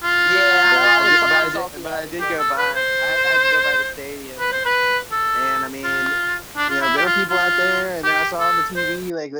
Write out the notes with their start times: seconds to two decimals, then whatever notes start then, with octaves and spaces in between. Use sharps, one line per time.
0.03 F4
2.21 G4
2.39 A4
2.58 B4
2.76 C5
4.40 B4
4.52 C5
4.65 B4
5.12 A4
5.84 F4
6.57 D4
6.70 F4
6.81 E4
6.97 G4
7.05 F4
7.30 F4
8.03 G4
8.40 A4
8.76 C5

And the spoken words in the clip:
Yeah, But I, was did, so- but I was salty did, but I didn't go by. I had, I had to go by the stadium, and I mean, you know, there were people out there, and then I saw on the TV like